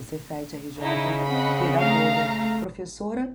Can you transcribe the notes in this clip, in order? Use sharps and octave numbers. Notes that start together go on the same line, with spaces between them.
C#3 D#4 E4
C4 D#5 F#5 B5
A3 F5 A#5